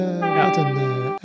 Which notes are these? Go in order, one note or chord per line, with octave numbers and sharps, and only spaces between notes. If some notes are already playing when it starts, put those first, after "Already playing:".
Already playing: E3 G3 D4
G4
G4